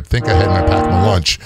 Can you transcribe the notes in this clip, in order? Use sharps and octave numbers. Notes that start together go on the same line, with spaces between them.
A#2 D#3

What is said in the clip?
think ahead and I pack my lunch.